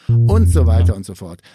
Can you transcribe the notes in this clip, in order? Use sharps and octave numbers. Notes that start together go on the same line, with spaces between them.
A#2
F2
E2
F2